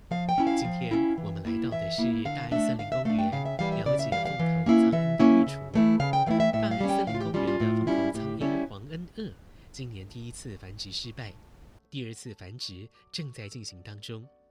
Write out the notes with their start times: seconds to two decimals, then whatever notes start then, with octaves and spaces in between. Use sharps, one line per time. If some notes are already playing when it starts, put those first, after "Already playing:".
0.11 F3 F5
0.29 G5
0.38 C#4 E4
0.47 F5
0.65 F3
0.91 C#4 E4
1.18 E3
1.45 A#3 E4
1.71 E3 E5
1.98 A#3 E4
2.25 D3 F5
2.52 A3 D4 E5
2.79 D3 F5
2.92 E5
3.05 A3 D4 F5
3.19 G5
3.32 C#3 F5
3.45 E5
3.59 E3 G3 F5
3.72 E5
3.86 C#3 D5
3.99 E5
4.12 E3 G3 F5
4.26 F5
4.39 E3
4.66 A#3 C#4 E4
4.92 E3 E5
5.19 A#3 C#4 E4
5.47 C#3
5.74 E3 A3 E4
6.00 C#3 F5
6.13 G5
6.26 E3 A3 E4 F5
6.40 E5
6.53 A2 E5
6.71 F5
6.81 G3 C#4
6.89 G5
7.07 A2 F5
7.15 F4
7.21 G4
7.34 G3 C#4 F4
7.47 F4
7.60 A2
7.87 G3 C#4 E4
8.14 A2 G4
8.41 G3 C#4 E4 A4